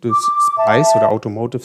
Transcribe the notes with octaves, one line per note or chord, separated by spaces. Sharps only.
D6
E5 A5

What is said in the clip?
das Spice oder Automotive